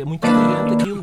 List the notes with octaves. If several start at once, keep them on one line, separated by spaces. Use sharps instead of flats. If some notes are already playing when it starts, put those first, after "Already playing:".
D#3 A#3 D4 E4 B4 A5